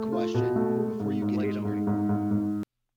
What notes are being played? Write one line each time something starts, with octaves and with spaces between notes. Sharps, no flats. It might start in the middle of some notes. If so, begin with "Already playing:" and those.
Already playing: A3
F4
B2
A3
G#3
G#2
G#2
G#3
G#2
G#2
G#2
G#2